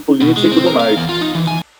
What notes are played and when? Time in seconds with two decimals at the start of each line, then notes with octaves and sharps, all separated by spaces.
0.22 B2
0.37 G#3
0.51 C4
0.66 A#4
0.80 F5
0.97 E2
1.09 F4
1.21 D#4
1.35 E3
1.47 G#5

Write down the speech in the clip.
polícia e tudo mais.